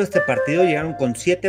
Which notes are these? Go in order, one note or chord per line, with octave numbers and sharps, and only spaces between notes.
D5
C5
F5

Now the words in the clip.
a este partido, llegaron con siete